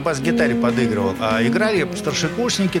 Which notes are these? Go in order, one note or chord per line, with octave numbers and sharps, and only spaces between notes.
A#3
C#4
B3
A#3
G#3
F#3
F3
G#3
F#3
F3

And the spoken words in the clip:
бас-гитаре подыгрывал. А играли старшекурсники,